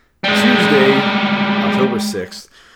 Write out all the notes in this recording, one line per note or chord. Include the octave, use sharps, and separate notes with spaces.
G3 G#3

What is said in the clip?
tuesday october 6th